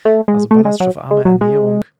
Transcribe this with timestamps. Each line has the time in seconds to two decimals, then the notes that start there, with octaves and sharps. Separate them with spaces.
0.05 A3
0.28 G#3
0.51 A3
0.65 G#3
0.80 F#3
1.11 G#3
1.25 F#3
1.41 G#3